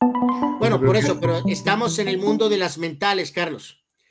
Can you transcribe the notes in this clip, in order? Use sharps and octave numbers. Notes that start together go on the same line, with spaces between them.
B3 A5
B5
B3
C6
D4 B5
C3
B2
D4
B2 B5
G3
E3
E3
B3
D4